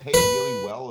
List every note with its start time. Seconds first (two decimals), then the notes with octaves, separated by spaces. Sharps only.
0.14 B4